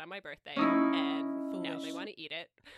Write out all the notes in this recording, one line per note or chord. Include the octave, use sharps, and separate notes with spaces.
C#4 D#4 E4